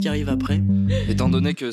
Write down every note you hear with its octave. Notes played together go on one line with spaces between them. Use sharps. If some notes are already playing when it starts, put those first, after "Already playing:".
Already playing: G3
G1
C4
G2
G3
G1
G2
F3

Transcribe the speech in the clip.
qui arrive après. Étant donné que